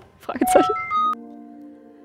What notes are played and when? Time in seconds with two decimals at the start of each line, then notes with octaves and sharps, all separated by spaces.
0.42 F#5
0.57 E6
0.76 C7
0.91 D#6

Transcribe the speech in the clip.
Fragezeichen.